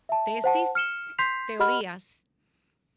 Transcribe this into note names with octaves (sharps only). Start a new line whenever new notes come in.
E5 A5
C5 F#5 A5
F6 C#7 E7 G7
C6 G6 B6 C7 F7
G4 D#5 F#5 B5 F6